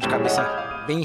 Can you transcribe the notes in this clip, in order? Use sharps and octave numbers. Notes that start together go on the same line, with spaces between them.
A#1 A2 C3 G5 E7
G3 E4 G#4 C#5
G#4 C#5 D#5 F#5
B5 D6 D#6 F6 G6 G#6
F5 D#6
D#7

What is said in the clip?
de cabeça bem